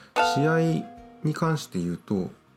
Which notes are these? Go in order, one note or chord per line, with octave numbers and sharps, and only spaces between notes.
B3 A4 F5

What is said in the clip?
試合に関して言うと